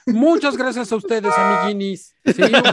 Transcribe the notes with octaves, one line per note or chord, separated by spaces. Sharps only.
A#4 D#5 E5 F#5